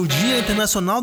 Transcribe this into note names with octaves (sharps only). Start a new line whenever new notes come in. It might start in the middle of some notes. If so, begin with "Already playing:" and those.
F#3 G#3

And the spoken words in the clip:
o Dia Internacional